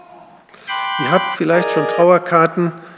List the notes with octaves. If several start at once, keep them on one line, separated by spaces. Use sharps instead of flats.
G5 B5 C6 D6 F#6 G6
G#4 A#4 D5 D#5 G#5 A#5